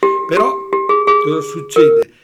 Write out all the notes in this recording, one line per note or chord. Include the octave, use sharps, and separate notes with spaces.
G4
G4
G4
G#4
G#4
A#4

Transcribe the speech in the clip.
Però cosa succede?